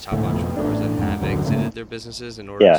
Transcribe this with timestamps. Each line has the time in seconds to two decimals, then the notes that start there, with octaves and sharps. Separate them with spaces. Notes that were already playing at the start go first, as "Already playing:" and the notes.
0.11 G#1 A2 D3 A3
0.25 F2 B2
0.57 A1 A3 D4
0.97 F2 G#2
1.20 D#1 A1 F#2 D3
1.45 G#2 C#3 A3 A#3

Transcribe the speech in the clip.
top entrepreneurs that have exited their businesses in order yeah.